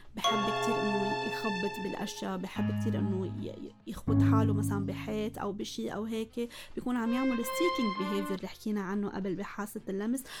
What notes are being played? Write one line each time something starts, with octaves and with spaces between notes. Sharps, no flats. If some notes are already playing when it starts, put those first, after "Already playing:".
C3 G#4 F5 A5 C#6
G#2
G#1 C#4
C5
C6
D4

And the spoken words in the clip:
بحب كتير إنه يخبط بالأشياء بحب كتير إنه يخبط حاله مثلا بحيط أو بشيء أو هيك. بيكون عم يعمل seeking behavior اللي حكينا عنه قبل بحاسة اللمس.